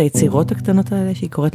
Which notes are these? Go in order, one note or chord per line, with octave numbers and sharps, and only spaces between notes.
G2 B2